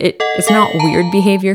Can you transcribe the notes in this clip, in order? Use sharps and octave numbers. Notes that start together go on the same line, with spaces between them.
A4 D#5 F#5
A4 F5 G#5 F#7
A5 A#5